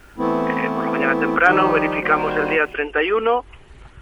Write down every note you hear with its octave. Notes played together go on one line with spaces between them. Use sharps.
E3 A3 B3 C4 E4
D#3 F3 G3 D#4 G4
D#3 G3 A#3 F#4 C5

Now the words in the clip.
eh, por la mañana temprano, verificamos el día 31,